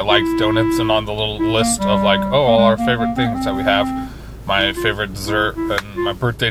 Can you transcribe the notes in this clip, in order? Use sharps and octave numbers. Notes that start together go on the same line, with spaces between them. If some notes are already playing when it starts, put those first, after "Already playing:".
F4
E4
E4
A#3
G3
A#3
G#3
A#3
A#3
C4
A#3
C4
E4
F4
E4
E4
F4